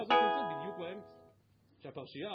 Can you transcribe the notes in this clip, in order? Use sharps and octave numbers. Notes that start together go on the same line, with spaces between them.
B3 E4 G#4